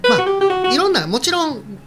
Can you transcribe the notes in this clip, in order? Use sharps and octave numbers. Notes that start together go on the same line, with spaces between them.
B4
F#4
G4
G4
F#4
F#4